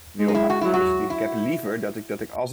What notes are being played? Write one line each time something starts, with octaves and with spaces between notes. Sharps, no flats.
G#3
D#4
E4
F#4
F#3 E4
F#4
E4